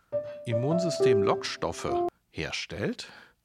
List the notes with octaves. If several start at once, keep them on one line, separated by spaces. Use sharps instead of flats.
D5
D5
E5
G4
F4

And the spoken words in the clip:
Immunsystem-Lockstoffe herstellt,